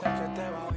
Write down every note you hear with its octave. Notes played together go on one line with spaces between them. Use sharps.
C2